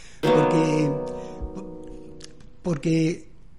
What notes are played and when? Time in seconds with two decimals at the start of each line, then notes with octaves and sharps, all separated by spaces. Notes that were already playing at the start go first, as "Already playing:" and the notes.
0.23 D#3 F#3 A#3 B3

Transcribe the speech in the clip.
Porque, porque